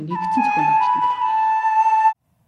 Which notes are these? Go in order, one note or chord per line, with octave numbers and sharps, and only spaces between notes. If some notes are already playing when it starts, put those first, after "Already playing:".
B5
A5
G#5
A5
B5
B5
A5